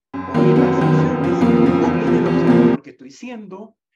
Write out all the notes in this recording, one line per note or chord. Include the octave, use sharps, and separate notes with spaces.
F#2
D#3 F#3 A#3 C4
F#2 B3
D#3 F#3
F2
C#3 F3
F2 A#3
C#3 F3
E2
C3 F3
E2
C3 F3 A#3 C4